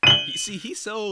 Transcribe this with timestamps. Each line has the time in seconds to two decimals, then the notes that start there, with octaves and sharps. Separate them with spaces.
0.03 D#7
0.07 F#7
0.10 G7